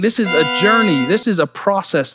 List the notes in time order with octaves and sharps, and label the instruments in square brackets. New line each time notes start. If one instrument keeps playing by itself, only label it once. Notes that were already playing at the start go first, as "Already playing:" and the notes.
[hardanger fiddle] B3 F5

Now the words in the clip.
This is a journey. This is a process.